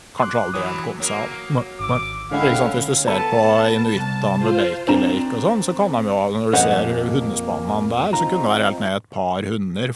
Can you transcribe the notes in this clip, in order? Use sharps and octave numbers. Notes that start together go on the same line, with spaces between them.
C6 D6 F#6
E3 F#3 D#6
F#3 A#3
G#1 D6 E6
A2 D3 G#3 C#4 E4 F5 F#5
B3 A4 A5
C2
F4 C5
C4 D4 A#5 E7
F2 A#2 A#3 G4 G#4 C5 D#5 F#5
C4 D#4 F4 A#5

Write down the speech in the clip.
kanskje aldri helt kom seg av. Nei, nei. Hvis du ser på inuittene ved Baker Lake og sånn, så kan de jo, når du ser hundespannene der, så kunne det være helt ned et par hunder.